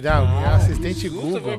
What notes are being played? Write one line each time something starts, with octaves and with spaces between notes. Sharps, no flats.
F#2 C#3
G#1 F#2
D#4 E4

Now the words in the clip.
né? O Ah, assistente susto, Google.